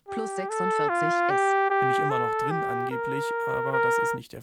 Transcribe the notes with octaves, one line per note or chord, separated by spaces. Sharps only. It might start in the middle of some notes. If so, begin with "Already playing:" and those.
G4
A4
F4
G4
G4
A4
G4
A#4
A#4